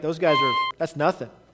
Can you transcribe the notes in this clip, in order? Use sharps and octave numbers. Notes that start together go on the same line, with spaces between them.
C6